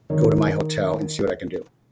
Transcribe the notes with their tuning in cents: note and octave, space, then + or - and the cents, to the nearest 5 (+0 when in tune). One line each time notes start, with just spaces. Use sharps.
D#3 +0 C#5 +0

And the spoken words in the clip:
go to my hotel and see what I can do.